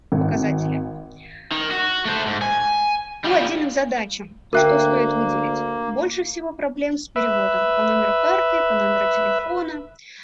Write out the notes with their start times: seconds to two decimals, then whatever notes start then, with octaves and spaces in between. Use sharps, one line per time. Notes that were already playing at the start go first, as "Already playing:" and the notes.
0.12 G#1
1.52 D#3
1.71 F#4
2.05 A3 C5
2.27 G#2
2.42 G#5
3.24 G3 F4
4.53 D2 A#3 F#4 A#4 E5 G5 F#6
7.16 B4 E5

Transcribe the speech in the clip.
показатели. По отдельным задачам, что стоит выделить? Больше всего проблем с переводом по номеру карты, по номеру телефона.